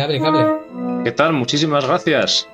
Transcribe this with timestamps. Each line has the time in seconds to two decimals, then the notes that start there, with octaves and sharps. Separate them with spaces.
0.20 D#4
0.68 B2 F#3 B3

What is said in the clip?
hable, hable. ¿Qué tal? Muchísimas gracias.